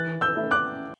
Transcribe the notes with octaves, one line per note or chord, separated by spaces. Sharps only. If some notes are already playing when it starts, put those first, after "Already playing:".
Already playing: E3 F#6 A6
E6 G6
A3 E4
D6 F#6